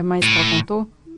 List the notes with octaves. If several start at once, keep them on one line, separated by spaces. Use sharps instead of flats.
A2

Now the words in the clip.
é mais que ela contou?